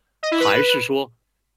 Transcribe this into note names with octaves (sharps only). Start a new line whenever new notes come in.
D#5
E4
B4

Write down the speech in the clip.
还是说